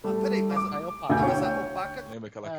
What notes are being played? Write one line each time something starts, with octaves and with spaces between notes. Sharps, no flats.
G3 A3
D6
D2 B2 G#5 G6
C#5 G5